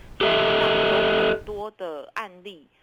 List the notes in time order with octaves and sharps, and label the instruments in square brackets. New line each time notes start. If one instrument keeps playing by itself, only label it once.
[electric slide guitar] G4 A4 D#5 E5